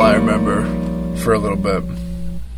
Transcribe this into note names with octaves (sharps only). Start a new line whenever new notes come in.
F3 G3 A#3 D#4 C#5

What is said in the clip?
I remember for a little bit.